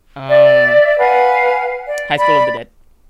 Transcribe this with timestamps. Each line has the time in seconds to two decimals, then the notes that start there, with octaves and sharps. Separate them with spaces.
0.29 D5 E5
0.99 B4 F5 F#5 G#5
1.87 D5
2.18 D5 B5